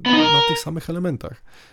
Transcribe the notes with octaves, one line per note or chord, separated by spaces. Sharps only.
B3
D#4
A#4